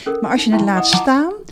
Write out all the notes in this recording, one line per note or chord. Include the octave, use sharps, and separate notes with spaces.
C#4 A4 A#4
D#4
E4 F#4 E5 G5 A5 C#6
D#5 F#5 D#6
F4 F#5 A5 A#5 D6